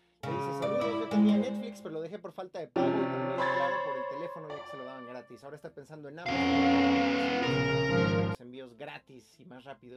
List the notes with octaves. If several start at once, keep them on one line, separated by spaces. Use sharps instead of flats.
C#3
D5
E4
G#3
C5
C3 F3 C#4 D4
C5 C#5 B5 C6 G#6 A6
D5
F2 B3 C#4 F5
A#1 C#3 A#4
G#1 F3